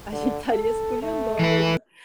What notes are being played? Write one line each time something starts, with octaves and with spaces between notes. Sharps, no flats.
D3
A4
A3
E3 B4